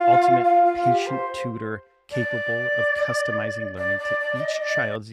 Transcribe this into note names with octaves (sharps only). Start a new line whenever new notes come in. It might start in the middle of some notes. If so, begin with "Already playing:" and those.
Already playing: F4
F4
F4
G4
C5
D5
D5
D5
D5
D5
D#5
D5